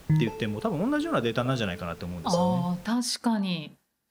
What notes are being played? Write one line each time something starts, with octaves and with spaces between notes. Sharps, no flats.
D#3
A4
C5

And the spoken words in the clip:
て言っても多分同じようなデータなんじゃないかなと思うんですよね。あ確かに。